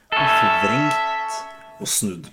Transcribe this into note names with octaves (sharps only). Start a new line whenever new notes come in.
C#4 A4 E5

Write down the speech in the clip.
forvrengt og snudd